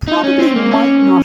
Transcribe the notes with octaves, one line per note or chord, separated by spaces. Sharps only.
D#4
C#4
C4
A#3
C#4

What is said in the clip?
probably might not